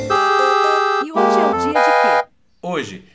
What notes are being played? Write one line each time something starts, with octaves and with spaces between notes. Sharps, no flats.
G4 G#4 E6 G6
G#3 A#3 G4
F2 A4
B4 D#5 F5 G5 G#5